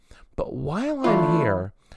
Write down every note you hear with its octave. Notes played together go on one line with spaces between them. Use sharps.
E3 A3 D4 E4 F4 E5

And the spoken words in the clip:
But while I'm here,